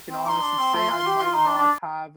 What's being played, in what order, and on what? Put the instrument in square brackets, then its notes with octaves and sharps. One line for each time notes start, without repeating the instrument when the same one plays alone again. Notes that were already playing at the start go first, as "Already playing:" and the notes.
[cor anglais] C4
[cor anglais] D#4 [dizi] C6 D6
[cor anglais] D#4
D4
C4
A3
F4
G4
F4
D#4
D4
D4